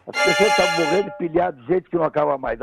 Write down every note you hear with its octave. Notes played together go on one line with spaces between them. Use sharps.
D5 G#5 F6 C7